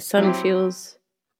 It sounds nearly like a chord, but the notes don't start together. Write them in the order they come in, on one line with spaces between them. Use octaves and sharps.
F#3 E4 G4 C4